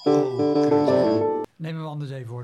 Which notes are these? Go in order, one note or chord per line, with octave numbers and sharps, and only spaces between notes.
D3 G4
D3
D3
D3 A4
C3 D5
A2 A4
A4